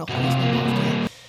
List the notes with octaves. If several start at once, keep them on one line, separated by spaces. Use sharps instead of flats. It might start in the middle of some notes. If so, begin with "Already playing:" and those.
C3 F#4
F4
A#3 F4
F#4
G3